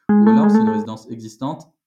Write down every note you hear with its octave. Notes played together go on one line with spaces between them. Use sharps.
G#3
A3
G#3
A3
A3